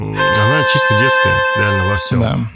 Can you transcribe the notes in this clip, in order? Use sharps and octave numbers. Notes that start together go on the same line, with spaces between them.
C5 A5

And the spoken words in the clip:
она чисто детская, реально во всем. Да.